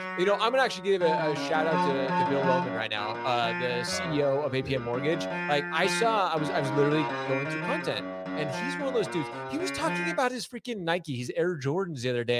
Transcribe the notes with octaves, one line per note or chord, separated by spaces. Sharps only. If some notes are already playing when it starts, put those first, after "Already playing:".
Already playing: F#3
F3
D#3
C#3
F#2
F3
F#2
F3
F#2
F3
F#2
A#2
A#2
F3
F3
F#3
C3
C3
A#2
F#2
F#2
F3
F3
F#2
F#2
G#2
A#2
C3
C#3
D#3
F3
C3
F#2
F#2
F3
F#2
A#2
C3
C#3
D#3
F3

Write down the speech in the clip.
you know, I'm gonna actually give a, a shout out to, to Bill Lowman right now, uh, the CEO oh, of APM Mortgage. Like I saw, I was I was literally going through content and he's one of those dudes. He was talking about his freaking Nike, his Air Jordans the other day.